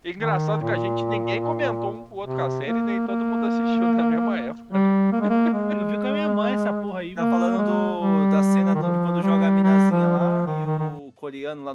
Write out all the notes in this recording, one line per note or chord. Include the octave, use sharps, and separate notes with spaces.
D#3
A#2
C3
A#3
A#3
G3
A#3
G#3
A#3
G#3
A#3
G#3
G3
D#3
F3
G3
G3
F3
F3
D#3
D#3
D#3